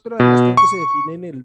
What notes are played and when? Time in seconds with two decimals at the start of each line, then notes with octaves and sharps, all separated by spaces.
0.20 B2
0.57 C#6